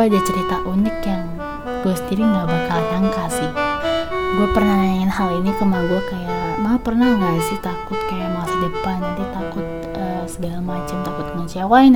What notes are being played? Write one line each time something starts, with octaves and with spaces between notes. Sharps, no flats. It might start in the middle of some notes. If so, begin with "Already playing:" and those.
F#4
E4
D4
B3
B3
D4
B3
A3
A3
B3
D4
E4
F#4
F#4
A4
B4
A4
B4
F#4
A4
A4
A4
E4
F#4
A4
D4
B3
E3
E3
D3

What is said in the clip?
ada cerita unik yang gue sendiri nggak bakal nyangka sih. Gue pernah nanyain hal ini ke mama gue kayak ma pernah nggak sih takut kayak masa depan? Nanti takut uh, segala macam takut ngecewain